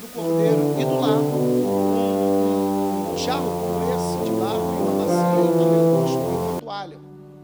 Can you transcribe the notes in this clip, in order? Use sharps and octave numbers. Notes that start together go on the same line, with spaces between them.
E3
D3
C3
D3
B2
G2
F2
F2
A2
F2
G2
F3
E3
C3
F2